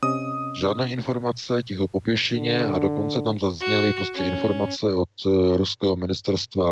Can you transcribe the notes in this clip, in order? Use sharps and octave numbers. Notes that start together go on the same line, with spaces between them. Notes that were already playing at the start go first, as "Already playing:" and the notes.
C3 C#4 D#5 D#6
D3
F#4
C#4